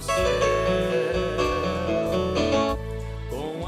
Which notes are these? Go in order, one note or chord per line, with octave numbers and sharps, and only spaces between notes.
C#5 E5
F#3
B4 D5
B2 A4 C#5
F#3
B2
F#3
B2 D4 F#4
F#3
A2
F#3
A2 B3 D4
A3 C#4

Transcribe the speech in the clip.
céu. Com